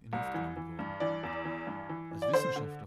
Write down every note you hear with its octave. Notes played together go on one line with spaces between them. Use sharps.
C2
E3
E3
G2
E3 D5
E2
E3
G2
E3
E3
D5
D3 C5
D3